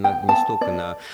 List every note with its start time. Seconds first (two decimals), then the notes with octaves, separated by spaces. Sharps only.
0.04 G5
0.29 A5
0.61 D5